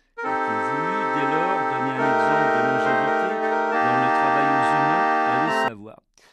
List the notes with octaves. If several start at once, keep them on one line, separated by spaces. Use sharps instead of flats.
A#4
C4 D#4 G4 A4
A3 D#4 G4 A#4
C5
A#4
A4
A4
A#4
A#3 D#4 G4 A5
A3 C4 G4 A#5